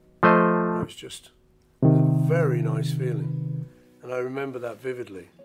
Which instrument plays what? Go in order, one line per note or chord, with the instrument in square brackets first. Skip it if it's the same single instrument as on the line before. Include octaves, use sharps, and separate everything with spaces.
[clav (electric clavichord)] F3 A3 C5 D#5
[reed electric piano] C3 D#3